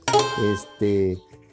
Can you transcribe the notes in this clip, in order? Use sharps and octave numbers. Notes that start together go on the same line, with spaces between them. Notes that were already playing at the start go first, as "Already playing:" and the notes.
A#4
G#4
C5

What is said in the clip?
este,